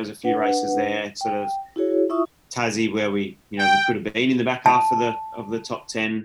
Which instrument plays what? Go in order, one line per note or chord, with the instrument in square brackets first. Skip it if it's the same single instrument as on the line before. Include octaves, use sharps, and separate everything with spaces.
[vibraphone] D4 B4 F#5
G5
E4 F#4 G#4 C#5
E4 F4 E5 C#6 D#6
[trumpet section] G5
[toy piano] A5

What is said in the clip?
was a few races there, sort of Tassie, where we, you know, we could have been in the back half of the of the top ten